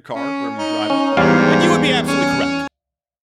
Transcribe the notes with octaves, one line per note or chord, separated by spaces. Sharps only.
C#4
D#4
C#4
E2 G#2 G3 F5
C#4